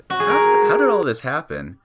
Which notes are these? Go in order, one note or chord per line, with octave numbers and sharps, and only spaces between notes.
F#4
G#4
A#4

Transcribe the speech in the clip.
how did, how did all this happen?